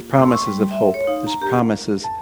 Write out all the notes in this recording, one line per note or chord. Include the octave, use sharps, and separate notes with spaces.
E6
C#6
G3
E5
C#5
D#4
A#5
G4